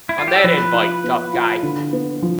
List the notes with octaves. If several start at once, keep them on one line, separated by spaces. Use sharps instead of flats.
E4
F4
G4
A4
F3 B4
F4
B3
F4
D3
B3
F3